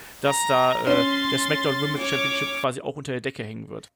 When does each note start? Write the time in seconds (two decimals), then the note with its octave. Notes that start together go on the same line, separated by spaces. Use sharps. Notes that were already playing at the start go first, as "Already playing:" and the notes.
0.25 A#5
0.87 C#4 C6 A6
1.97 C#5 D6